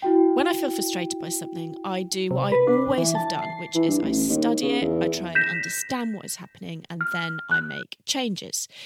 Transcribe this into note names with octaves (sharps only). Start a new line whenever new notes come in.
E4 F#4 G5
C3
B4
D4
E3
A5
C7
E3
G2
A1
D#2
C#3
E2
G6 A#6 B6 E7
F6
F#6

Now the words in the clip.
when I feel frustrated by something, I do what I always have done, which is I study it, I try and understand what is happening, and then I make changes.